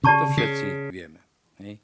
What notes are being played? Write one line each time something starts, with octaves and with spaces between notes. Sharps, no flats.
C#3 G4 D5 A5 C#6
C#3